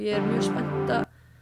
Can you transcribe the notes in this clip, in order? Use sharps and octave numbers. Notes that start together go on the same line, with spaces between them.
F2 D3 G3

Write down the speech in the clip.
ég er mjög spennt að